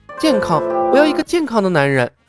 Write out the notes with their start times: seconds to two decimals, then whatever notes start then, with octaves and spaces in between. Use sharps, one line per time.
0.09 D5
0.17 C5
0.27 A2 F3 B4
0.56 E5
0.70 G4
0.99 F4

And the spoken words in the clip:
健康，我要一个健康的男人。